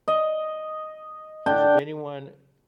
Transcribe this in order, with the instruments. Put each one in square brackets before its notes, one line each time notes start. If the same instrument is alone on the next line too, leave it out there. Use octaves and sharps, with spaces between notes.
[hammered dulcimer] D#5
D3 D4 G5